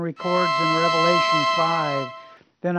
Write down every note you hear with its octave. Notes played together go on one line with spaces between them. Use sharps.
E5 C6